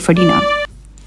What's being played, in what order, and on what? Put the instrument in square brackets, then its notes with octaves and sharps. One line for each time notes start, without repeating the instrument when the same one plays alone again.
[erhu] D5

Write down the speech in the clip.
verdienen.